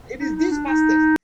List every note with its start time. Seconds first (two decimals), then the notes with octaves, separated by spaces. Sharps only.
0.19 D#4
0.36 D#4
0.50 D4
0.66 D#4